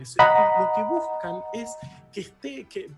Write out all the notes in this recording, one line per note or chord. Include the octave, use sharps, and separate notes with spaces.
D#5 F#5 A#5 B5